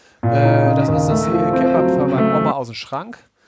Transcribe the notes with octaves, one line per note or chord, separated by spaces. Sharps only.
A#2
D#4
C#3
D#2
A3
F3
C4
F#3
C#3
A3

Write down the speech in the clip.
Äh, das ist das äh, man beim Oma aus dem Schrank.